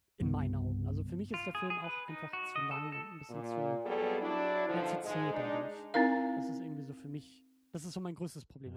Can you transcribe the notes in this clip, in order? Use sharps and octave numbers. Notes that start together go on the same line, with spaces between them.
C2 G2 C#3 B3
F4
G#4
G#4
B4
D#4
F#4
D#5
A4
A4
A#2
F2 F#3 G3 B3 G#4 A4
F#3 D4 E4
B2 D3 D#3 F3
G#2 G#3
G#3 D4 D#4
C4 D#4 E4 A#4 F5